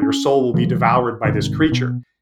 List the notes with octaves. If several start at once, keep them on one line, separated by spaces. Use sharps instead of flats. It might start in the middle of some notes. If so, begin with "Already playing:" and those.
C#4
B1 D#3 F3 G#3
C2 G#2 C3 D#3
B2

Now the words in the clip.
Your soul will be devoured by this creature.